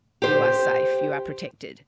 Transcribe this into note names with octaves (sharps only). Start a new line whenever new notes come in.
G4 C5